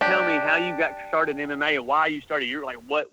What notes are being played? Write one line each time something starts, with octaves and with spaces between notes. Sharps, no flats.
D4 G4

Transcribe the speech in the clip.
tell me how you got started in MMA and why you started. You're like, what